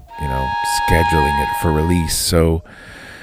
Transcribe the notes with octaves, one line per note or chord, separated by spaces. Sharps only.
G#5 A#5